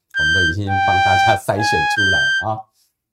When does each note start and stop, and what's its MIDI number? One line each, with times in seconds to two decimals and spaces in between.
0.16 0.51 91
0.70 1.36 79
1.58 1.96 80
1.97 2.42 91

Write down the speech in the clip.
我们都已经帮大家 筛选出来了啊。